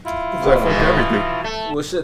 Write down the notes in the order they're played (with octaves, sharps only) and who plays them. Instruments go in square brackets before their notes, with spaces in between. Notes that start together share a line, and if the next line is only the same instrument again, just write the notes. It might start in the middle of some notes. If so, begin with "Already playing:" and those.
[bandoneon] E4 F4
[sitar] B2 E3
A3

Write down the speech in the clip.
It's I like fuck know. everything. Well, shit.